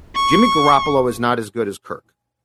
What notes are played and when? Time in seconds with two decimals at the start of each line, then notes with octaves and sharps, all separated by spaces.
0.15 C#6